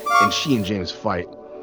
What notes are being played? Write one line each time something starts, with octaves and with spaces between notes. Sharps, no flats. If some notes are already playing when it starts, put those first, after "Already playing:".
F5 C#6 D6